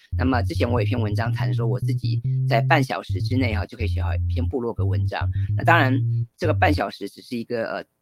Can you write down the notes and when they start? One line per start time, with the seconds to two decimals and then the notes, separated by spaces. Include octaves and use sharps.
0.13 F2
0.34 F#2
0.55 F#2
0.69 G2
0.77 A2
0.84 G#2
0.97 G#2
1.11 G#2
1.26 A#2
1.40 B2
1.55 A#2
1.61 B2
1.82 B2
2.04 A#2
2.24 C3
3.09 G2
3.20 A2
3.31 G#2
3.41 G2
3.52 F2
3.80 F2
4.78 G2
5.21 F#2
5.35 G2
5.49 G#2
5.63 A#2
6.44 G#2
6.53 G2
6.61 F#2
6.70 F2